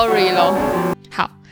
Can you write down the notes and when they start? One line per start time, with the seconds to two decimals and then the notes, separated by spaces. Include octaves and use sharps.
0.08 E3 G3 F#4
0.34 B2 F#3 C#4
0.55 C3 D4 G#4
0.73 F3 G4